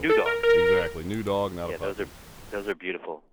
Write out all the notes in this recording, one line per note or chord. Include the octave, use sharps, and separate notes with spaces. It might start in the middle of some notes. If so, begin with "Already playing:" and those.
A4
A#4
A#4